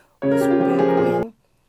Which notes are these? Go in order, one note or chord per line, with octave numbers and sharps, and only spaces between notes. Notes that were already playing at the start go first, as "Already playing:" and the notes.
C#3 C#5
A#4
C#3 G4
F4
F3 G4
G4
F3 G#4
A#4
A#2 G#4